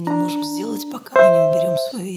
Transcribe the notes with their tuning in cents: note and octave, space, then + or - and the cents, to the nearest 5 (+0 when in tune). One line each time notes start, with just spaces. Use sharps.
D4 +0 A#5 +0
C5 +5 E5 +0